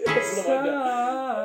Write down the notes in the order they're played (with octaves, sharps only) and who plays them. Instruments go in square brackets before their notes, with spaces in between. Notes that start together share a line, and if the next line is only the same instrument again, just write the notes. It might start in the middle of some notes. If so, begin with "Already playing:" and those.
[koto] C#4 E4 G#4 A4